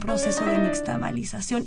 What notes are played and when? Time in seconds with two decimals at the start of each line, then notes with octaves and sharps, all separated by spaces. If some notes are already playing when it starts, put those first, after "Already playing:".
0.08 C#4 C#5
0.22 D4 D5
0.37 D#4 D#5
0.46 E4 E5
0.55 D#4 D#5
0.65 D4 D5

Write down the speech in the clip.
proceso de nixtamalización